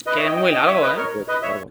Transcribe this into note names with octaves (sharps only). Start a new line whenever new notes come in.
B4 D#5
C#5 E5
D#5 G5
D#5 G5
D#5 G5
C#5 E5
B4 D#5
A#4 C#5
B4 D#5
C#5 E5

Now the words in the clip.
Que es muy largo, eh. Largo.